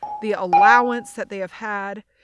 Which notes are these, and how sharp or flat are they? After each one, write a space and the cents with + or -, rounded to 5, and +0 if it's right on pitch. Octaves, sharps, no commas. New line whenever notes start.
G#5 +15
G#5 -45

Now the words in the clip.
the allowance that they have had.